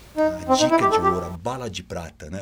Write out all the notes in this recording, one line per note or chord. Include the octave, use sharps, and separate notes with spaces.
D#4
C4
D#4
E4
G4
A4
G4